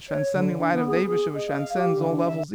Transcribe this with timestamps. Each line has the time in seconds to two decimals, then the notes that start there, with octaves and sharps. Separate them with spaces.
0.09 C#5
0.34 D3
0.58 D4
0.72 B3
0.87 G#4
1.07 G#4
1.35 D#5
1.50 F5
1.75 G4
1.95 D3
2.10 D4
2.25 E5